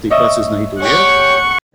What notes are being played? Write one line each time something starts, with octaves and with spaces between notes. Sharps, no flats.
C#5 D#5 E5
C#4 G4 F#5 C#6